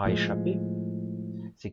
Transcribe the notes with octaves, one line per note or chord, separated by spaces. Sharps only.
A2 F3 G#3